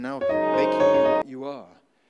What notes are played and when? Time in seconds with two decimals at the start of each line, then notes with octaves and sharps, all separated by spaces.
0.21 C#5
0.29 F#2 C#3 G#3 D#4 D#5
0.54 C5
0.80 C#5
0.94 C#5
1.05 D#5